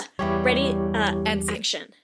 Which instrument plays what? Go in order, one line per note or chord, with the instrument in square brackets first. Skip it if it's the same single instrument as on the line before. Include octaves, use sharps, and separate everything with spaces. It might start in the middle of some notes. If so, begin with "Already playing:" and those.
[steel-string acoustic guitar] E2 G2 G3 [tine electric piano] E4 G4 C#5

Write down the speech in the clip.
Ready? Uh, And scene. action.